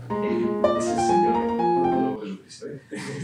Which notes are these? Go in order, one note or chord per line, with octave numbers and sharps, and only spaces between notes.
G#3 A#5
A#2
G#3
A#2 D5
A#2 D#5
F5
A#2 G5
F3 G#5
A#3
A#5
A#3
A#5
F3 G#5
C3
G5
C3